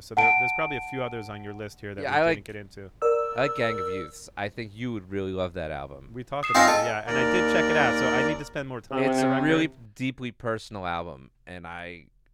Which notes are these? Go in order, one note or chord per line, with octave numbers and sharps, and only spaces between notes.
F#5 A5 D7
A#4 D5 E6
D#6 C7 E7
C4 D#4 F4 G5 G#5 A#6
A4 D#5 A5
D#2 A#4 D5
C3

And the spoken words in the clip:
So there, there's probably a few others on your list here that Yeah, we I didn't like- get into. I like Gang of Youths. I think you would really love that album. We talked about that, yeah. And I did check it out, so I need to spend more time on It's that a record. really deeply personal album, and I